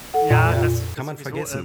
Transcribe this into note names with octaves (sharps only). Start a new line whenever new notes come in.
A4 F#5
F2 A#2 A#5